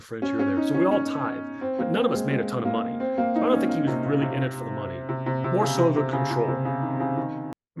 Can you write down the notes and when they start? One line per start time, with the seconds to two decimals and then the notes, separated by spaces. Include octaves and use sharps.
0.22 C#4
0.39 C#4
0.57 D#4
0.74 C#4
0.91 C#4
1.61 C4
1.79 A#3
1.96 C4
2.14 G#3
2.30 G#3
2.65 A#3
3.00 C4
3.18 A#3
3.35 D#4
3.52 C#4
3.69 A#3
3.87 C3
4.05 A#2
4.22 C3
5.09 C3
5.26 C3
5.44 C3
5.61 C#3
5.78 C3
5.96 C3
6.13 C#3
6.30 C#3
6.48 C3
6.65 C#3
6.82 D#3
7.00 C#3
7.17 D#3